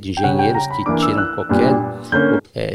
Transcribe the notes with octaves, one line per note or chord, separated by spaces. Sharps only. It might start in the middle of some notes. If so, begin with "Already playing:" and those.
G5
C#3 G3 C#4 F#5
G5
A#5
B5
E3 A#3 D4 D6
E6
F#6
A#2 G3 B3 D4
D3 A#3 C#4 G6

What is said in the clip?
de engenheiros que tiram qualquer é,